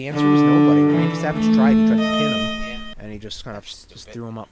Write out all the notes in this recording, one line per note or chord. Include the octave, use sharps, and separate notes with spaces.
D3
E3
A3
D#5